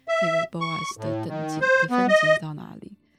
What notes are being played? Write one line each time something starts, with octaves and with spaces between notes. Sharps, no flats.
E5
C#6
A2
D#3
C5
B3
D#5